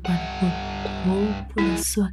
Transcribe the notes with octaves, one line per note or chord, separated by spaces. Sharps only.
G2 F#5
E2 G#3 E4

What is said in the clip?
para o topo da sua